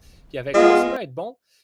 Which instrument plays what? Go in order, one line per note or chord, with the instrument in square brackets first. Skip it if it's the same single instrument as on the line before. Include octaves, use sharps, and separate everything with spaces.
[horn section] G#3 B3 F4